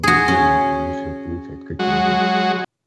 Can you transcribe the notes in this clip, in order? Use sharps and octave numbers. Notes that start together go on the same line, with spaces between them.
F#4 G#4
C#4
F#3 G#3 F#4